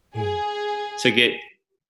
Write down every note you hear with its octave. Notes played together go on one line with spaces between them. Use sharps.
G#4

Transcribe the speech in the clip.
Mhm. to get